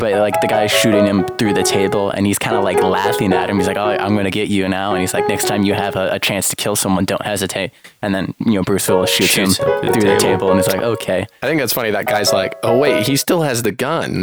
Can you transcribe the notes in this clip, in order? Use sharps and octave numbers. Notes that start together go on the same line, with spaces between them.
D#5 F#5
E5 G#5
D#5 F#5
C#5 E5
B4 D#5
F#4
G#4
F#4
G#4
F#4 A#4
G#4
F#4 A#4
G#4 B4
F#4 A#4
G#4
F#4
F#4
G#4
F#4
G#4
A#4 C#5
C#5
G#4 B4
F#4 A#4
G#4 B4
F#4 A#4
A#4 C#5
D#5 F#5
C#5 E5
C#5 E5
B4 D#5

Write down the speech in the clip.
But like the guy's shooting him through the table, and he's kind of like laughing at him. He's like, "Oh, I'm gonna get you now." And he's like, "Next time you have a, a chance to kill someone, don't hesitate." And then you know Bruce Willis shoots, him Shoots him through through the table, and he's like, "Okay." I think that's funny. That guy's like, "Oh wait, he still has the gun.